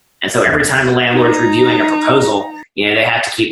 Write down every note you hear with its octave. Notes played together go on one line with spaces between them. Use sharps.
D#4 A#5